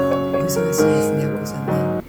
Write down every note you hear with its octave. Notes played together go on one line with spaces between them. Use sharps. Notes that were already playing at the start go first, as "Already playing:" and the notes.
Already playing: F#2 C#3 F#3 C#5
C#5
C#5
A#4
G#2 D#3 G#3 D#4 A#4
G#2 F#3 D#4